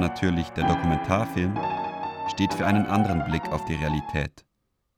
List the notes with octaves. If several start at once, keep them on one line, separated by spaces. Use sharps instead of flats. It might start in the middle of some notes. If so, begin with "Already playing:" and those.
Already playing: A#2 F#3 F#5
F2 C#3 E3 G5
F#2 D#3 F#3 G#5
A5
G#5
A5
G#5
A5
A5
G2 E3 G#5
F5
F#5
G5
F#5
F5
F5
A#5
A2 F#3 A5
A5
G#5